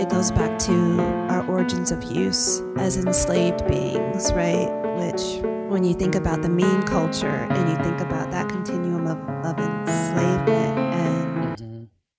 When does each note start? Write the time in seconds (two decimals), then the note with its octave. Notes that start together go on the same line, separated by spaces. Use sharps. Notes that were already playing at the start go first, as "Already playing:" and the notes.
Already playing: F3 C#4
0.10 A2
0.40 A3
0.69 A2
0.99 F3
1.29 B3
1.58 B3
1.88 B3
2.17 B3
2.47 F#3
2.76 C3
3.06 D4
3.35 A3
3.66 F#3
3.95 A3
4.25 D4
4.54 A3
4.84 A3
5.13 F#3
5.44 A3
5.73 F#3
6.03 D#3
6.31 D#3
6.62 G#3
6.91 C4
7.21 G#3
7.50 C#3
7.80 C#3
8.10 C4
8.39 G#3
8.68 C4
8.98 C4
9.28 C#3
9.58 G#3
9.87 E3
10.17 C#3
10.47 A3
10.77 C4
11.06 C4
11.36 E3